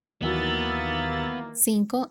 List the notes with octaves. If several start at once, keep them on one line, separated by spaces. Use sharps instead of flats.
D#2 D#3 E3 F#3 A#3 B3 E6 A6